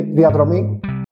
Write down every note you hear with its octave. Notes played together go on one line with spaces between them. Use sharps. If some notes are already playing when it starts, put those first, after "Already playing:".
Already playing: G#3
G#2
C3 G3